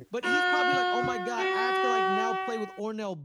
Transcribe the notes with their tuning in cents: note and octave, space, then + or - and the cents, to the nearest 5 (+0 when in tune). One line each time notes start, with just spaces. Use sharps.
F#4 -45
F#4 +45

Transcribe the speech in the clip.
But he's probably like, oh my god, I have to like now play with Oren